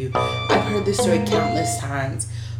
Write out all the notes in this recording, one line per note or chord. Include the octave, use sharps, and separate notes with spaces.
B1 B2 D6
G#2 A3 C#4 A4
G#3 A#3 B3
A#3 E4 A4 F5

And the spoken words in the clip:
do. I've heard this story countless times